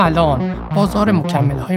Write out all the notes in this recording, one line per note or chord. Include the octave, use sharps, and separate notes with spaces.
C2
D2
F#3
A#1
D#3
B1
G#2
F3
B2
C2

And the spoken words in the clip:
الان بازار مکمل های